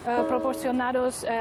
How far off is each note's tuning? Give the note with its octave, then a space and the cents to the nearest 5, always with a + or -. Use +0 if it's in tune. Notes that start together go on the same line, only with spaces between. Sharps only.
D#4 +45 A4 -40 C#5 +0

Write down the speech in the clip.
proporcionados